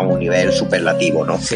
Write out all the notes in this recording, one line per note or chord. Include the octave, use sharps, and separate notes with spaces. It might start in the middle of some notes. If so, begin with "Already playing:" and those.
Already playing: C#3 F3 G#3 C4
C#5
C5
C5
C#5
C#5